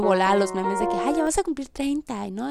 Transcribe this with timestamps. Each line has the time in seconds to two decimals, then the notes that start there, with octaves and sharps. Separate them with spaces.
0.02 F#3
0.26 C6
0.64 A#4
0.80 F4